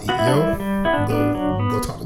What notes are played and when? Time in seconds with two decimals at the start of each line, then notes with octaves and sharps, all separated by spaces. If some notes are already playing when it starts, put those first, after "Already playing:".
0.09 B3 F#4
0.19 E4
0.27 D4
0.34 G3 E4
0.60 G3
0.85 B3 E4
0.93 D4
1.10 B3 D4
1.35 F#3
1.59 B3